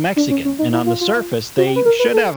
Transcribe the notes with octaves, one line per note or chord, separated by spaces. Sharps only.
D4
C#4
C#4
D#4
E4
F4
F4
F#4
G4
B4
A#4
B4
A4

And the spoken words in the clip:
Mexican, and on the surface, they should have